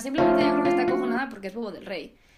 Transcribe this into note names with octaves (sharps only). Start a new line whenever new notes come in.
F3 A3 C#4 F4
D4
F4
F#4